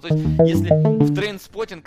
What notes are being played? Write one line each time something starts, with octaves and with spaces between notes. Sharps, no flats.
D#3
D#2
E3
G2
D#3
A3
D3